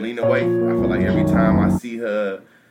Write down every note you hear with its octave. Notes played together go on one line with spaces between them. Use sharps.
A#2 C#5
F3
A#3
C2
F#2
D#3
F#1
F#1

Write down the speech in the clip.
Lena Waithe. I feel like every time I see her,